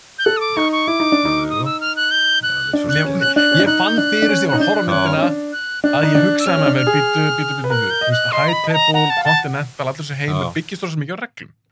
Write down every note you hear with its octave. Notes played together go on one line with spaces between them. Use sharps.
G6
A4 F#6
D#6
D6
D#4 C#6
C#6
E4 D6
D#4
D4
D#4
D#6
E6
F6
F#6
G6
F#6
D4
F#6
C#4
C#4 F#6
D4 F#6
C#4
D4
D#4 F#6
G6
D4 F#6
D4
C#4
D#4 F#6
D4 G6
F#6
C#4 F#6
F6
C#4
D4
F#6
D4 F#6
D#4
D4
E6
C#4 F6
C#4
D4
F6
G#4
B4
A#4 F#6
G6
D#5
F#6
D#5 C6
A#5
B5
D#5
A5
A#5
F#5 A#5
A5
F5
F#5 A5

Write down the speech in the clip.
Já, jú, jú mér, sem ég fann fyrir sig, ég var að horfa myndina að ég hugsaði með mér, býtu, býtu, býtu, býtu þú veist, high table, continental, allir þessu heimur Já. byggist þóra svo mikið á reglum.